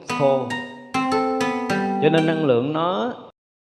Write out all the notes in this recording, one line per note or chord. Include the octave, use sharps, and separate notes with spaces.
B3
A#5
C4
A4
B3
G3
G5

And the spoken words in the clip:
thô. Cho nên năng lượng nó